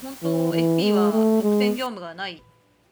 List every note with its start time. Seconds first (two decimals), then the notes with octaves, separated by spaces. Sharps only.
0.23 E3
0.52 E3
0.82 G#3
1.13 A3
1.43 G#3